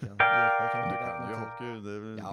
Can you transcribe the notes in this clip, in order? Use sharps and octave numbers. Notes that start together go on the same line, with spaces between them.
A#4 D5 F5 G5